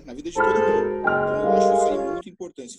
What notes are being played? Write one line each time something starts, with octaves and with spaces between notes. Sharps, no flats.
G#2 F4 G#4 A4 C5 B5 F6
F#4 A#4
F#1 G#3 G5 F6
G3 A4 A#4 F5
F4 C#5